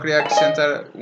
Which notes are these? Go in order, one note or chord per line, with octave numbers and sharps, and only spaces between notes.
A5
B5
G#5
D#5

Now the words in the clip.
queria acrescentar